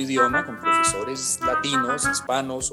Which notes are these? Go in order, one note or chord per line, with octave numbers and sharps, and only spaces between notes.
C4
D4
E4
E4
D#4
C4
B3
C#4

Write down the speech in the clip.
idioma, con profesores latinos, hispanos